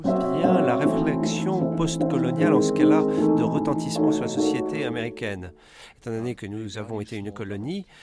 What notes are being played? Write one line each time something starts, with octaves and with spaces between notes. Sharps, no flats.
F#3 C4 F#4 C#5 E5
F#3 C4 F#4 C#5 E5
E3 A3 C4 E4
E3 A3 C4 E4
E3 C4 E4 C5 E5
E3 C4 E4 C5 E5
D#3 G#3 C4
D#3 G#3 C4
E3 A3 D#4
E3 A3 D#4
A3 D#4 F#4 A4 C#5
A3 D#4 F#4 A4 C#5